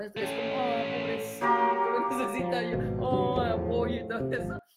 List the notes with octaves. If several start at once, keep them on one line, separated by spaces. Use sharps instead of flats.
A3 C#4
F#3 A#3 G4 A#4
F3
G#1 B2
D1 G2 C3 F#3
E2 A2 F3
C3
G#1 F3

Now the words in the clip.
Es, es como, ah, pobrecito, que necesita yo, oh, apoyo y todo eso.